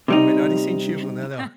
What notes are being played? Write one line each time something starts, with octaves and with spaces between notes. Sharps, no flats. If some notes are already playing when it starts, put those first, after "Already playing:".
C3 G3 D#4